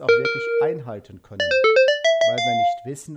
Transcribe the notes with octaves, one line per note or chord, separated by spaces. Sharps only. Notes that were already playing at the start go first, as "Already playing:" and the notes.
A#4
A#4
D5
C5
A4
C5
D5
E5
E5
F5